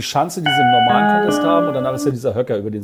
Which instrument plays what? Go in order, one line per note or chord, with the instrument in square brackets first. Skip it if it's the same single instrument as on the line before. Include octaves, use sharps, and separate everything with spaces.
[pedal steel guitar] F#5
G#3
D4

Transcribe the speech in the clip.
Schanze, die sie im normalen Contest haben, und danach ist ja dieser Höcker, über den